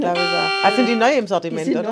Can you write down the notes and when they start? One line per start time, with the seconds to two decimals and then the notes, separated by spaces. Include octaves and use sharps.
0.15 G4 F6